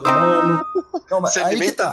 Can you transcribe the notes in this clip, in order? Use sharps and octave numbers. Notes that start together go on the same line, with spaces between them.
C4 D#4 E4 C5 D#6 E6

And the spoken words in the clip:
ser humano. Não, se alimenta tá.